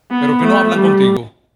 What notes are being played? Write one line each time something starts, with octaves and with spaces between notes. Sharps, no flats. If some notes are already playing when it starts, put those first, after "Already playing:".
B3
A3
G3